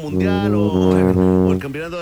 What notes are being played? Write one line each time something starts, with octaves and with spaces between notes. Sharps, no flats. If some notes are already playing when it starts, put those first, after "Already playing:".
F#2
G#2
F#2
F#2